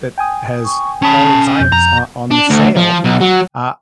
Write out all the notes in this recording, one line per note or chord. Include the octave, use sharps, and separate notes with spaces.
G5 G#5 D#6
C#6
C#4 A5 B5
F2 B2 G6
F2 A#5
D4
D2
F3
B1
F#3